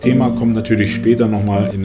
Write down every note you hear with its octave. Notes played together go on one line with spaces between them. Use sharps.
A2 F#3 A#3 D5
A2 F#3 A#3
A2 F#3 D5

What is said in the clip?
Thema kommt natürlich später nochmal in